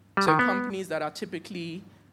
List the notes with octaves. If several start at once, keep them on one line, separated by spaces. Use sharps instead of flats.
G3
D#3
B3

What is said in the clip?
So companies that are typically